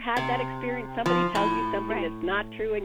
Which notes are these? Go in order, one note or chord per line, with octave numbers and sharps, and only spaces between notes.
C3
F3
A2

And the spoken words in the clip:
had that experience? Somebody tells you something Right. that's not true, and